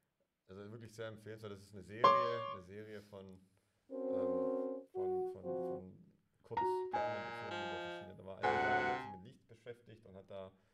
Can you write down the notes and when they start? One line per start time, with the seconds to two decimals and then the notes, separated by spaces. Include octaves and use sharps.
2.04 C#5 C6 D6
3.91 C4 C#4 F#4 A#4 C5
4.95 F#4
5.43 F3 C4 F#4 C5
6.57 F#4 A#5
6.93 A#2 D#5 G#5
7.51 F3
8.43 D2 C3 F#5 G#5